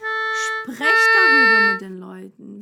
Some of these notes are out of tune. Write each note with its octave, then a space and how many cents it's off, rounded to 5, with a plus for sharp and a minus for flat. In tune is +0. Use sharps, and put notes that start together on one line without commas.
A4 +0
A4 +35